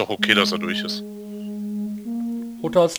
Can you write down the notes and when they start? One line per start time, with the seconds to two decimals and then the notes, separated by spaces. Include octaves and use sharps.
0.18 G#3
2.05 A#3